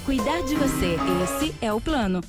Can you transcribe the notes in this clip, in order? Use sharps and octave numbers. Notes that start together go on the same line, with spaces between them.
C5
F#2 C3 D#3
A1 C#4 D#6
C#4 C#5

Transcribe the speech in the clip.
Cuidar de você, esse é o plano.